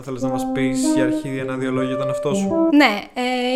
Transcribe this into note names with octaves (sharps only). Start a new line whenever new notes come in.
C4
D#4
C3
D5
G3
E4